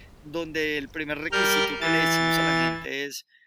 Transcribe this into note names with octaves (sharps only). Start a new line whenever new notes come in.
G3 A#4 F6 G6
E3 A6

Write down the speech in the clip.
donde el primer requisito que le decimos a la gente es,